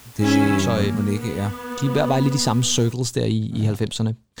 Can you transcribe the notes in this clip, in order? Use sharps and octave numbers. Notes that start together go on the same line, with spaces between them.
E2 C#4 E4 G#5 E6 B6
A#3
B3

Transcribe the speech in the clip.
det Så, øh, man ikke, ja. De var lidt i samme circles der i, i 90'erne.